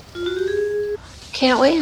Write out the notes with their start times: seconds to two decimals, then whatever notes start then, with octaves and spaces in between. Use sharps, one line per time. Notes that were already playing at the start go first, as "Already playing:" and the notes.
0.15 F4
0.26 F#4
0.37 G4
0.48 G#4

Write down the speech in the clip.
Can't we?